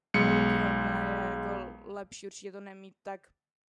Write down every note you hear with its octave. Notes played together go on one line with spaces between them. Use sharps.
B1 G#3 C#7